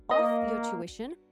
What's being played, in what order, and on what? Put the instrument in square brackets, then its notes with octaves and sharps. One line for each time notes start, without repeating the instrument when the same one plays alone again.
[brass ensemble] A#3 [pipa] D#5